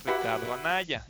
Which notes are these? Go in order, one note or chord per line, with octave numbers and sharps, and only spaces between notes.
E4 F#4 G4 B4 E5 F#5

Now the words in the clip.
Ricardo Anaya,